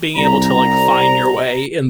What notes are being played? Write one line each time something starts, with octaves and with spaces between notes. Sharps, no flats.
C2 A#5